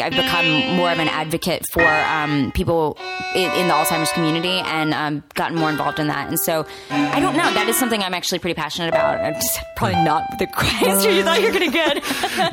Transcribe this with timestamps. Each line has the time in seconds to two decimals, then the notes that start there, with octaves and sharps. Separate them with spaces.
0.12 C4
1.79 G#4 A#6 D#7
2.97 F#4
3.44 D5 B5 C6
4.46 D#4 A#4
5.57 G4 A#4
6.90 C#3 B3
7.42 A#3 E4 F#4
8.92 E5
9.94 G5
10.82 G3